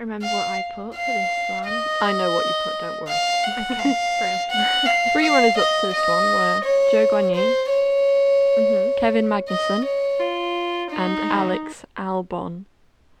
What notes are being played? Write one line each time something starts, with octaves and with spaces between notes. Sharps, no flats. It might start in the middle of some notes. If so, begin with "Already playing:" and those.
F5
F5
D#5
F5
F#5
F5
F#5
F5
F5
D#5
D#5
C#5
C5
C#5
D#5
C#5
F4
D#4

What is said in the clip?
remember what I put for this one. I know what you put, don't worry. Okay, bro. Three runners up to this one were Zhou Guanyu, Mhm. Kevin Magnussen, and Okay. Alex Albon.